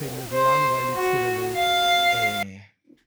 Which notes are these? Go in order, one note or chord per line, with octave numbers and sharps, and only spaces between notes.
C5
F#4
F5